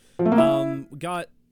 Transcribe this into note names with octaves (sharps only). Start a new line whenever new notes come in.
F3
A3
A#3
E4